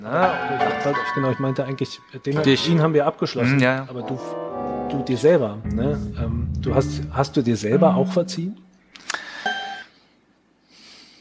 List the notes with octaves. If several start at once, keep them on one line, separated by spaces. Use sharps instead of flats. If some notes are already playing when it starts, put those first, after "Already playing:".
F2 F#5 G#5 F6 G6
G1 A3 D5 F#5 A6 F7
B5 C#6 F#6 G6 A6 B6
F#2 C#3
A3 B3 C4 D4 E4
E3 D#4 F4 D5
D2 G#2 B2 B3 C#4 G4
E4
A#1 D#2 G#3
E1 C#2
D#2 D3 F3 D4
F#3
G5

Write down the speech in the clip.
Ne? Und ich, nachts solchen- genau, ich meinte eigentlich, den, Dich. ihn haben wir abgeschlossen, Mhm, ja, ja. aber du, du dir selber, ne? Ähm, du hast, hast du dir selber auch verziehen?